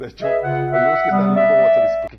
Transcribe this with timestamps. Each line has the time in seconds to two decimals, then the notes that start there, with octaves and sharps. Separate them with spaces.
0.22 G#4 B4 D#5 E5
0.43 C#3 F4 F#5
0.72 E5 F#5
1.11 C3 G3 B3
1.36 D5 E5